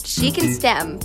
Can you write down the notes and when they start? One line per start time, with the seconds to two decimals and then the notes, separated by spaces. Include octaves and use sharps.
0.17 E2
0.42 B2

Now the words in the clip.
Chic and STEM